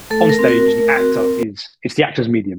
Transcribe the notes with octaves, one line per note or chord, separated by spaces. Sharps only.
A3 A4
A#4
C4 F#4
A#4
A3
C4 F#4
C4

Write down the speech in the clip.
on stage, the actor is it's the actor's medium.